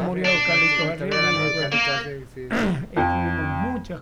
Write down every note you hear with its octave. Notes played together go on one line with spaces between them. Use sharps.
D4
D5
A#3
F2